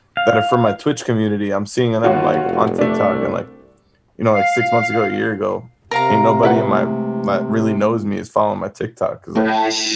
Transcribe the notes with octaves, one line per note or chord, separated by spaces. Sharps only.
F5
D#2 F4 F#4 C#5
F1
A3 D4
C2
F5
C3 A#4 F5 A#5
E3 G#3 A3 E4 B4 F#5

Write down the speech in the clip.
that are from my Twitch community. I'm seeing them like on TikTok and like you know like six months ago, a year ago, ain't nobody in my that really knows me is following my TikTok because Fresh.